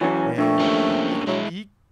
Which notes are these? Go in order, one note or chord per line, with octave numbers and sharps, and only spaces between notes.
E3 F#3 C#4
F2 A3 D4 C#6
A#3 C#4 G4
F#3 G#3 E4